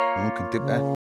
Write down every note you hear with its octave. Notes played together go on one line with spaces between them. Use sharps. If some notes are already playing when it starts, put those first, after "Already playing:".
Already playing: A#3 F4 C#5
C#3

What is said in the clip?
وممكن تبقى